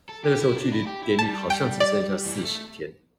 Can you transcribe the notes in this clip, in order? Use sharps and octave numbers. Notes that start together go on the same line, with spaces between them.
A4
G4
E4
D4
E4
G4
E4
G3 A5
G5
D5
E3
G3
A3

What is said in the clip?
那个时候距离典礼好像只剩下四十天，